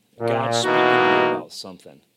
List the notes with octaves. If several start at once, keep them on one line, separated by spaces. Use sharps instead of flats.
A#2
B2 E3 A#3 D#4 F#4